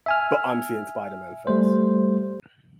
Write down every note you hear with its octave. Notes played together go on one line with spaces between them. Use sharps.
E5 G#5 F6
G3 A3 C5